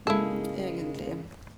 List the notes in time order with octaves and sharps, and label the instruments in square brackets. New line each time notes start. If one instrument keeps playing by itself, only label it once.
[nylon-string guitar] C#3 G#3 A#3 [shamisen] E4 A4